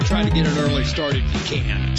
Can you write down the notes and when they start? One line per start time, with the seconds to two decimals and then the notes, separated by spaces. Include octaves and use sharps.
0.10 G#3
0.31 E2
0.58 D5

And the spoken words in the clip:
Try to get an early start if you can.